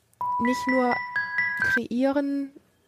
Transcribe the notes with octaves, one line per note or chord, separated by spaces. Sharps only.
B5
B6
B6
B6
G#6
B6
G6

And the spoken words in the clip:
nicht nur kreieren,